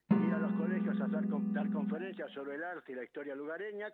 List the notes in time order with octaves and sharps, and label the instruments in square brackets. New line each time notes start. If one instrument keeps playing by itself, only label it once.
[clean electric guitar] F#3 G#3 B3 F4 G4